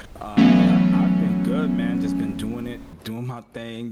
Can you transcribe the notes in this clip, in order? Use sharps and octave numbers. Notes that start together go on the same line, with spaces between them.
E3 F#3 A3 B3 C#4